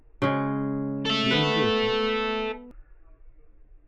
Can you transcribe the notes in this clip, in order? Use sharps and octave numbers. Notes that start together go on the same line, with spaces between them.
C#3 G#3
A4 E5
B3 B4